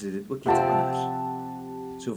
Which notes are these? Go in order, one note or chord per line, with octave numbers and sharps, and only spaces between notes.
C3 F3 C4 G4 F#5 A5